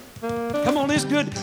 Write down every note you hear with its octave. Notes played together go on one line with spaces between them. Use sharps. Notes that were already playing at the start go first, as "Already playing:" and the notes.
A#3
D4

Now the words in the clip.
Come on, it's good.